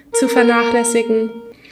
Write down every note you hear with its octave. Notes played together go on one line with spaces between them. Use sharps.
A#4
A#4